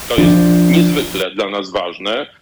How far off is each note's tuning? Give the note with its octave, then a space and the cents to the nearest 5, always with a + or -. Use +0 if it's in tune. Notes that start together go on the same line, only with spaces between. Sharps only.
F3 +0 D4 +0